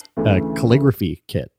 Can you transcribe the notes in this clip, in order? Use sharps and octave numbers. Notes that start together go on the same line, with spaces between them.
D2 C#3 E3 A3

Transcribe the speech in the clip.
a calligraphy kit.